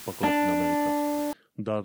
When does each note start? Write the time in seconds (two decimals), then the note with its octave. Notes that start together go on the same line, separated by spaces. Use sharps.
0.24 D4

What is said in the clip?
pe acolo prin America. Dar